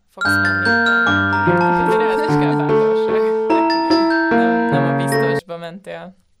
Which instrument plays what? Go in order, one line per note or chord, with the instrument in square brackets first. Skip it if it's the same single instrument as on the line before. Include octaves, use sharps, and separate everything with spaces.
[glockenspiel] F6
[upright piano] G2 [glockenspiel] G6
[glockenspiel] A6
[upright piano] A#3 [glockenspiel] G6
[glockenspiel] F6
[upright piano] G2 [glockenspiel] D6
[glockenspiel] A#5
[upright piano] F3
[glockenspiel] A5
[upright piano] A3
D3
A3
A3
[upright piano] E4 [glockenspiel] A#5
[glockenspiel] A6
[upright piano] E4 [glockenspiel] A6
[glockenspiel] G6
[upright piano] A#3
C#3
[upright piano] A3 [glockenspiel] A#6